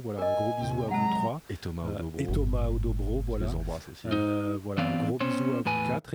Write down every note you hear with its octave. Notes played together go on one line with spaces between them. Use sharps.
A#4 D#5 G#5
D#2 C3
C3 F#3 G#3 F#5 A5 A#5
G1 A2
D#4
E3 B3 C4 D5 F5
B3 C#4 C5 C#5
E2 A2 B4 G#5